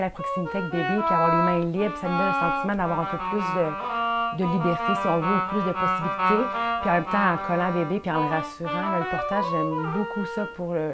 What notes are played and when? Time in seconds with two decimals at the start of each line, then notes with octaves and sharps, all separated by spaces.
0.19 C#5
0.46 A#4
0.72 F#4
0.98 E4
1.78 D4
2.04 C#4
2.84 G3
3.01 G3
3.19 F#3
3.36 F#3
3.63 G3
3.81 B3
3.89 A#3
4.42 B3
4.59 A#3
4.78 A#3
4.95 G3
5.22 F#3
5.48 G3
5.74 F#3
6.01 G3
6.18 F#3
6.36 G3
6.54 A#3
6.80 G3
7.06 F#3
7.33 G3
8.12 B3
8.30 D4
8.65 D4
8.78 D4
8.83 E4
9.01 F#4
9.18 D5
9.33 B4
9.44 C#5
9.71 B4
9.78 A#4
9.85 G4
9.93 A#4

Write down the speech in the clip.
la proximité avec bébé puis avoir les mains libres. Ça nous donne le sentiment d'avoir un peu plus de de liberté, si on veut, ou plus de possibilités. Puis en même temps, en collant bébé, puis en le rassurant, le portage, j'aime beaucoup ça pour